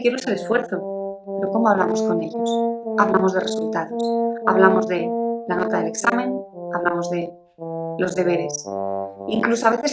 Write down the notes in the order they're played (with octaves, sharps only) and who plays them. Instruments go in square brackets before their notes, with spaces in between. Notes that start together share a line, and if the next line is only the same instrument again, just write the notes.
[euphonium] F3
G3
G3
A3
A#3
A3
A3
A#3
A3
A#3
A3
G3
F3
E3
D3
G2
G2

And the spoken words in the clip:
quiero es el esfuerzo. Pero ¿cómo hablamos con ellos? Hablamos de resultados. Hablamos de la nota del examen, hablamos de los deberes. Incluso a veces